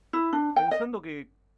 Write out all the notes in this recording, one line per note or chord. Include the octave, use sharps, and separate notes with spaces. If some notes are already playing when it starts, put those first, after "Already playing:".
E4
D4
G5
D#5